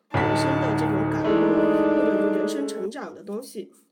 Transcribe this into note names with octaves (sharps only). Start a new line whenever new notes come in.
D1 D2 D#4 A5 B6
E3 G#3 A3 D4